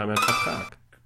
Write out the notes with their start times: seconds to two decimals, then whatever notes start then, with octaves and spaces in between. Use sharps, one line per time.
0.16 D#6
0.22 E6
0.28 D6